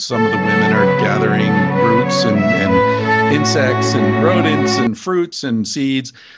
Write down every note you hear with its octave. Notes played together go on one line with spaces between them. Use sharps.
C#3 F#3 B3 A4
A4
B4
F#4
A4
B4
C#5
E5
A2 A3 C#4 B4
A4
F#4
F#4
F#4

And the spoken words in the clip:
Some of the women are gathering roots and, and insects and rodents and fruits and seeds.